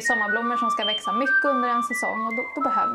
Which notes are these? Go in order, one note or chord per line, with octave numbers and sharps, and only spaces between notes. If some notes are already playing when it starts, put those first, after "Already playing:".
A#6
F#6
D6
G7
D6
G6
D6
B6
C#6
C7
E6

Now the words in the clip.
sommarblommor som ska växa mycket under en säsong och då, då behöver